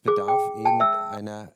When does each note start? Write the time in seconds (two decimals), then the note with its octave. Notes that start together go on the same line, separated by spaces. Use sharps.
0.08 G#4 D6
0.28 G5
0.65 G5 A5
0.80 E5 E6